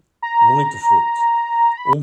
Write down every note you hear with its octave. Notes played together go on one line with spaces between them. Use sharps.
A#5
B5